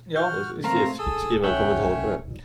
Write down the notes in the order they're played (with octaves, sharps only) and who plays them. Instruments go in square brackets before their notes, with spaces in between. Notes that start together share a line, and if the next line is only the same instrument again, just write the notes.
[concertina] F#4 F6 [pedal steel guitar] G6
[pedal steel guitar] A3 C4 F5 [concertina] A#4 A#5
[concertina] G#4 D#6 E6 [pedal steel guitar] A4
[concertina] A3 C#4 C#5 [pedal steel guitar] E5 F#5 G5